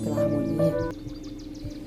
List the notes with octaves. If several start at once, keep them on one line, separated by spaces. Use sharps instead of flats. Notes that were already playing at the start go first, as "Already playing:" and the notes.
Already playing: A2
E3 D5
E3
D5
E3 B4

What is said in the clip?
pela harmonia.